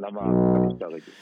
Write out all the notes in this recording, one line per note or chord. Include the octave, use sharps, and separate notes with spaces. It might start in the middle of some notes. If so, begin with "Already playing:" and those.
B1